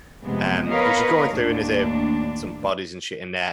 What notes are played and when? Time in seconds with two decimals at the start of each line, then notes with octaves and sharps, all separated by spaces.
0.25 F2 C3 G#3 B3
0.70 B3 A#4 B4 C#5 D#5 F5
1.30 D#2 A2 D4